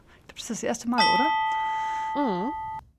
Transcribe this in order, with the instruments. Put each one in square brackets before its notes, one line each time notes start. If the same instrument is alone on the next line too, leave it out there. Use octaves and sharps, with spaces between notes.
[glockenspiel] A5 D#6 B6 G7